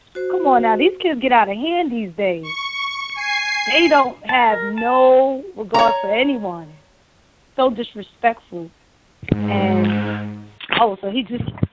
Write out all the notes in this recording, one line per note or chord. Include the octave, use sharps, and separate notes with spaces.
F#4 C5
C#6
G#5 C7
A5
A#4
A5
C#5 A#5
G#2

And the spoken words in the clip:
Come on now, these kids get out of hand these days. They don't have no regard for anyone. So disrespectful. And oh, so he just